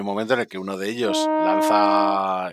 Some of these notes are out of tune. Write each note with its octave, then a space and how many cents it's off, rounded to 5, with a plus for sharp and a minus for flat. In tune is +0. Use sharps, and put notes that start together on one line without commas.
D#4 +0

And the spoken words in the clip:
un momento en el que uno de ellos lanza